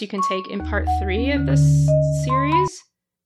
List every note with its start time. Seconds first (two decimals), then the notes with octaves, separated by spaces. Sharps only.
0.18 C#6
0.60 D#2
0.87 F#5
1.17 C#4
1.37 D3
1.51 D3
1.88 D#5
2.29 C6
2.52 B5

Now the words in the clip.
you can take in part three of this series.